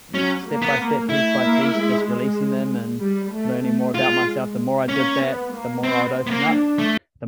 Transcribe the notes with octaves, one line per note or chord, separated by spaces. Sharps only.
F#3 C#4
A#3
B3
A#3
A3 E4
A#3
G#3
G3
A3
A3
G#3 F4
G#3
A#3 C#4
B3
A#3
B3 C4
C4
B3
A#3
D4
A3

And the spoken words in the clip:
step by step, piece by piece, just releasing them and learning more about myself. The more I did that, the more I would open up the